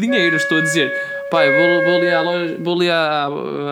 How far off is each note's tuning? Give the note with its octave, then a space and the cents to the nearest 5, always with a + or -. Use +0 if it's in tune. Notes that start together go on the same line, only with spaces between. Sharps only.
C#5 +15
C#5 -45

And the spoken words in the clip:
dinheiro, estou a dizer, pai, vou, vou ali, à, loja, vou ali à,